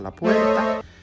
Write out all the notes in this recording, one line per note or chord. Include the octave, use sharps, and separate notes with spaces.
A3 A4 C5 C#5 D#5 E5